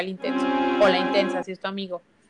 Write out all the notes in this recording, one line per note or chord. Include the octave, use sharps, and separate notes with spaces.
G3 C4 C#4 F4 G#5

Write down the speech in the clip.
el intenso, o la intensa, si es tu amigo,